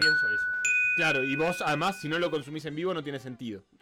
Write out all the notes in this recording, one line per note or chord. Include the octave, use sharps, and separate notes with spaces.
F#6
D#7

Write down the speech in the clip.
Pienso eso. Claro, y vos además, si no lo consumís en vivo, no tiene sentido.